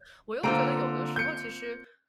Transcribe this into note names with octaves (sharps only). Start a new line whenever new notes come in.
D3 A#3 C4 F4 A#5 D7
G6 C#7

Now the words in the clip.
我又觉得有的时候其实